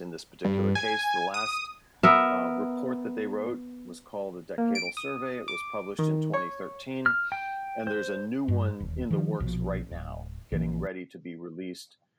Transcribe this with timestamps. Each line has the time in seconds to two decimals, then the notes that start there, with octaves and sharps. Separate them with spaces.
0.45 G2
0.75 G#5
1.34 D#6
2.03 B3 A#4 E5
4.58 A#3
4.75 D7
4.97 D#6
5.48 D6
5.99 D#3
6.34 C#5
7.06 F6
7.32 G5
7.87 C5
8.48 G2
8.80 D#1
9.11 D#3 F3
9.40 A#1 B2 F3
9.91 D1
10.52 A#1 D3 E3 A#3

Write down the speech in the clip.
In this particular case, the last uh, report that they wrote was called a Decadal Survey. It was published in 2013, and there's a new one in the works right now, getting ready to be released